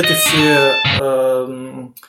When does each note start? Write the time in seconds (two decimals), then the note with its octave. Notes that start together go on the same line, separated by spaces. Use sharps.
0.04 D#5
0.26 D4 F#4
0.39 A5
0.85 G2 C#3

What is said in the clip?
эти все, эм,